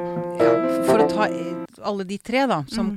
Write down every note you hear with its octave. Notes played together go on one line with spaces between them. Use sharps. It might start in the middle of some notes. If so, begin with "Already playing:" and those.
Already playing: F3
F3
A#2 E4
C4
C3 F3
D3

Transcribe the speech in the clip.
ja, For å ta eh, alle de tre, da, som Mm.